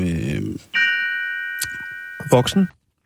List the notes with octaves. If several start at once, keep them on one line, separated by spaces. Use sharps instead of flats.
F#6 G6 A#6 D7 F7 F#7